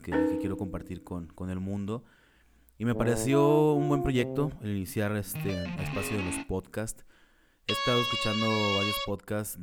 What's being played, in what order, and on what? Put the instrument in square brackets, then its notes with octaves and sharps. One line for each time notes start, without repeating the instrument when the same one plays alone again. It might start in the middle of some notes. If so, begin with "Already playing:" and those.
[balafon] C#4 D#4 A#4 B4
[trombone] A2
E4
F4
C3
[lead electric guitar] D#3
D5
F3
D2
C4 G#4
C#4 E4
[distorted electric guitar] C#5